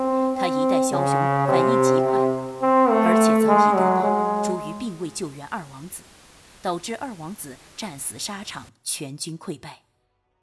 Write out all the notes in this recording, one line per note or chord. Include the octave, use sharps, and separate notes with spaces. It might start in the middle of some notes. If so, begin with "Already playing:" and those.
Already playing: C4
C4
C#3
C3
C3
C4
A3
G#3
F#3
G#3